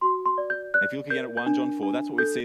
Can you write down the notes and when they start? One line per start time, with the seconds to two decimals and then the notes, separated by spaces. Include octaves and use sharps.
0.01 F#4 C6
0.26 C6
0.38 D5
0.50 G6
0.74 D5 F#6
1.10 A#4 G6
1.37 G6
1.46 D4
1.83 D4
2.18 A4 G6